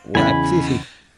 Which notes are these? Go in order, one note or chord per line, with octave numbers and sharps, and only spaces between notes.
E2 C#3 D#5 G#5 B5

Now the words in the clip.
cuarto. Sí, sí.